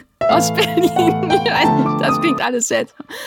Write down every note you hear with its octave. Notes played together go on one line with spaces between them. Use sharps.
E5
A2 E3 A3 F5
A2 E3 A3 F#5
G5
A#5
D3 F3 A3 A5
D6
D#6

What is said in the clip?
Ostberlin. Ich weiß nicht, das klingt alles seltsam.